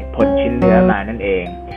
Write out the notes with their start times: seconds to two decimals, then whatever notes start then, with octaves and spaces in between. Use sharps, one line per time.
0.20 C#4
0.62 F#3